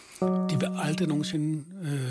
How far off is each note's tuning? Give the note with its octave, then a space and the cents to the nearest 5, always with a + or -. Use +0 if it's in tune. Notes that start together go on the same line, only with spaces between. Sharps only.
F#3 +0 D#5 -25 D6 +0